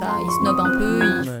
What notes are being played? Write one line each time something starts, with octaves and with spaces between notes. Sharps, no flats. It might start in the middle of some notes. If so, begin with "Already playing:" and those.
Already playing: G#3 A#5
C6
F3
C#6
C4
D#6
C4 F#6
F3
G#6